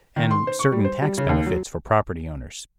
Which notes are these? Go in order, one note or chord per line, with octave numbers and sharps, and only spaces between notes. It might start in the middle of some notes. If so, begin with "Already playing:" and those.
D#3
C6
C5
C#6
G3
C5
G3
C#3
D#2
F#3